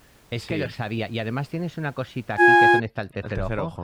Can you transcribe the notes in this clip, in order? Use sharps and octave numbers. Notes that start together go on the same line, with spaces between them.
F4 G#5